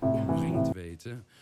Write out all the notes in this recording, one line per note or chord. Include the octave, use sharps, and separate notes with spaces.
A2 C3
C3 E3
A2 C3